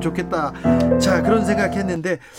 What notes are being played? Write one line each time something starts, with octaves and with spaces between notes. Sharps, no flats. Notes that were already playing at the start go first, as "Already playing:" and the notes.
Already playing: C2 F3
E2 B2 E5
D5
C5
D5
F5
E5
F5